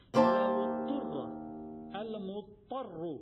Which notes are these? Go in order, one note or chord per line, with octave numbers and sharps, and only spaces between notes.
D#2 A#3 G4 C5 E5 A5